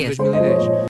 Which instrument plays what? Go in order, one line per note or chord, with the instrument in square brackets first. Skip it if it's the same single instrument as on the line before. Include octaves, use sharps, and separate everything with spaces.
[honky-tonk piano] G#3 C5
D#5
F3
C#5
A#2